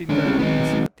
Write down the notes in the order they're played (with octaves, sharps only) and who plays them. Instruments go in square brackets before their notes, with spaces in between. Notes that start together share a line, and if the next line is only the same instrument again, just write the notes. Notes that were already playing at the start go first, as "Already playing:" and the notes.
[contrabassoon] D3 [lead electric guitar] G#3 C#4
[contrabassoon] C2
[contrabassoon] G#1 [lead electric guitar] B3 D#4
[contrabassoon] G#1